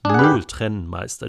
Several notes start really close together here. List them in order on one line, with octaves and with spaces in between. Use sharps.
D4 G#4 F#5 B4 G4